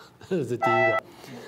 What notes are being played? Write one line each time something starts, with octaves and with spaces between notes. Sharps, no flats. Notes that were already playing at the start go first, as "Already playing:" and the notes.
E5 G5 A5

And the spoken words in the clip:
这是第一个。